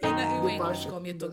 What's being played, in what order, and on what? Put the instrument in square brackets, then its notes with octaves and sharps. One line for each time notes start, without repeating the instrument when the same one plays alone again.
[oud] F#2 D#3 D#4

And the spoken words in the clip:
I, na, i u engleskom je to da.